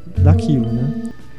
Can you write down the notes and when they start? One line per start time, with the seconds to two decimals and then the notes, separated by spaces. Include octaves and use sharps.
0.16 F#2 A3
0.29 A#3
0.36 A3